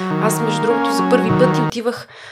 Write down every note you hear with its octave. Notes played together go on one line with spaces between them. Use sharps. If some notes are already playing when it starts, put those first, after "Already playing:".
Already playing: F#3
D#3
A#3
C#4
F#3
D#3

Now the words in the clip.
Аз, между другото, за първи път и отивах